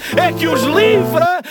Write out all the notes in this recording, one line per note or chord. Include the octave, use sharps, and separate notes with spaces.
A2 F3
B4
C5
D4
A3
B3
B2 A3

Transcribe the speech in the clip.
é que os livra